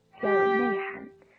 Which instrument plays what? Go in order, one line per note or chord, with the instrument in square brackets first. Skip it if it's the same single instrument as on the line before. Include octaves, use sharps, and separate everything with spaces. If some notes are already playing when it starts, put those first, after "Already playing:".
[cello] G4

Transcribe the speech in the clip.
要有内涵，